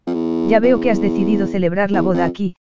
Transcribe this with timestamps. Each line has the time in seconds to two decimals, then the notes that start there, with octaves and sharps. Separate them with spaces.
0.07 F2
0.14 E2
0.63 F2
0.74 E2
1.93 E2
2.14 F2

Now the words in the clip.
Ya veo que has decidido celebrar la boda aquí,